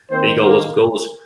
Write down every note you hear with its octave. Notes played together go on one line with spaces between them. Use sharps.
D#3 A#3 C4 C5
A#3 A#4